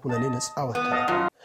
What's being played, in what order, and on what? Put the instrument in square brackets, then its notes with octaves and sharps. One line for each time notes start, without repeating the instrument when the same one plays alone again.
[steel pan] D#5 A5
[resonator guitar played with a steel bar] B3
[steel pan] D#5 F5 A5
[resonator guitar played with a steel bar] F#2 [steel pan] F4 D#5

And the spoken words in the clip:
ኩነኔ ነፃ ወጥተናል።